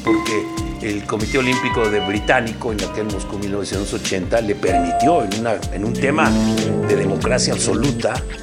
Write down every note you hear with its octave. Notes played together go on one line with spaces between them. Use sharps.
E4
C7
B5
B5
F#5
F#7
B3 D#4
F2 D5 F5
B1
A2
G#1
D#2
B1
A#2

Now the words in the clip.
porque el Comité Olímpico Británico en aquel Moscú 1980 le permitió, en, una, en un tema de democracia absoluta